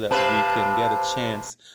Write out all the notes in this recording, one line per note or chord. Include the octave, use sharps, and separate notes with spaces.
C3 B4 F5 A5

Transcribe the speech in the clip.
that we can get a chance